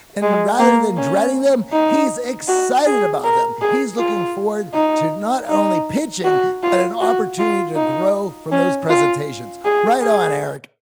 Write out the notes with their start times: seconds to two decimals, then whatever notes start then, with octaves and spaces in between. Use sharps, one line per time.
0.22 G#3
0.59 A#3
0.98 C#4
1.73 D#4
2.48 F#4
2.86 G#4
3.24 A#4
3.61 G#4
3.99 F4
4.74 D#4
5.49 D#4
6.24 F#4
6.63 F4
7.00 F#4
7.39 F4
7.75 D#4
8.52 C#4
8.90 F4
9.65 G#4
10.02 G#4